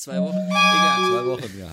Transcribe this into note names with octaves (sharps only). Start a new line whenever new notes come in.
F#3 D#5
G#5 D6
F#4